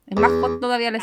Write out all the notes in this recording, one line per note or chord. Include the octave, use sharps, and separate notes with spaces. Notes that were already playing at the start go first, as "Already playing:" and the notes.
E2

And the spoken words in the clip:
Es más hot todavía la Ah.